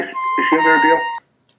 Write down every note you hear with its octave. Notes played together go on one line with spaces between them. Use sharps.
C6
A#5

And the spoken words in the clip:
is, is she under a deal?